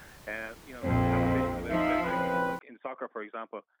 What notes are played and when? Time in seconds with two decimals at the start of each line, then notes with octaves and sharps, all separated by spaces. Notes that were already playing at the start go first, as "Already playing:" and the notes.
0.83 A#1 F2 C4
1.69 F3 D#4 E5
2.03 F#1 C4 B4